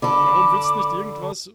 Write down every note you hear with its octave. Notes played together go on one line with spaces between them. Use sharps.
D3 A4 B5 D6